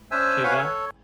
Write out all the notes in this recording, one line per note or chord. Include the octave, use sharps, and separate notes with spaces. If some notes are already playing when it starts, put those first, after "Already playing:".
C#4 D4 C5 E5 G#5 E6
B4 C#5 F5 F#5 G#5
A4 C#5